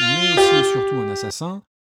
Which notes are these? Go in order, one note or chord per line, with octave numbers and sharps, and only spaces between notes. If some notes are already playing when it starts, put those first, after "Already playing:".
Already playing: F4
G4